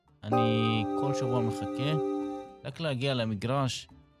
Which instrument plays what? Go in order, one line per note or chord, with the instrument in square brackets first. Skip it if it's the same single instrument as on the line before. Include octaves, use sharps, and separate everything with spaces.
[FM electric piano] D4 G4 C5 G5 D#6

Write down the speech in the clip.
אני כל שבוע מחכה רק להגיע למגרש,